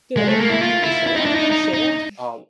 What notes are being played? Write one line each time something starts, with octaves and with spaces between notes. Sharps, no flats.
G#3
A3
A#3
E4
F4
E4
E4
D#4
D4
D#4
D#4
D#4